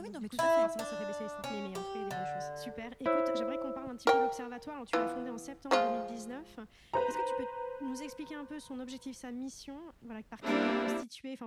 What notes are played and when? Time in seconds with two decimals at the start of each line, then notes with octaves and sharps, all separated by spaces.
0.39 E4
0.79 D4
1.44 C#4
1.75 G4
2.11 D3
3.06 E4 C5 C#5 E6
4.07 A#4 G5
4.93 E3 B3 F4
5.71 F3 G#3 F4
6.93 B4 C5 A#5
10.45 G3 A#3 C4 D4 E4